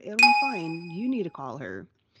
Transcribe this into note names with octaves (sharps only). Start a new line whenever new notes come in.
G#5 D#7